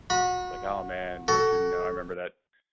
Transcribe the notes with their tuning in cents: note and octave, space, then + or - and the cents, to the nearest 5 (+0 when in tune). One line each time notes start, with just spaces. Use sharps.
F#4 -30 B5 -30
F#4 +20 A4 +5